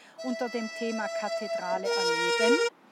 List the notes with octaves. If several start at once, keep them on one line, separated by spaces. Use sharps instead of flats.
E5
A#4